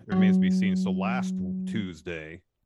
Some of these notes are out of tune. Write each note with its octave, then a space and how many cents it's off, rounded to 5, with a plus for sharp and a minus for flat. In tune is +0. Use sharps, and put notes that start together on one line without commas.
F#3 +15